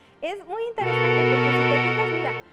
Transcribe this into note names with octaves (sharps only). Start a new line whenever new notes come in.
B2 F#4 A4 A#4